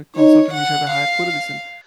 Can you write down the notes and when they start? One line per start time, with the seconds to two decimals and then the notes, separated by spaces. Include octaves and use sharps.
0.16 D#4 C#5
0.53 F#5
0.90 F5